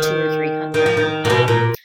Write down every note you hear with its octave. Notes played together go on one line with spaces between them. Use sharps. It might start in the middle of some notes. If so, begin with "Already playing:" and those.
Already playing: D#3
D#3
F3
D#3
A#2
B2
A#2